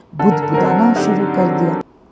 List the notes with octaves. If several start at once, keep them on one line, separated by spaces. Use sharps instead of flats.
D3 A4
A#4
A4
F#3 C4 A#4
F#4 A4
D3 D#4 G4
F#3 C4